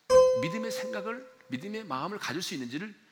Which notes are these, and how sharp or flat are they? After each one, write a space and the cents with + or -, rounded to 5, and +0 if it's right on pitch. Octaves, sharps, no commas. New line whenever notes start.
C5 -35